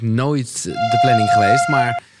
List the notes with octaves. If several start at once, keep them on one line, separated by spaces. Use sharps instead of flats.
F5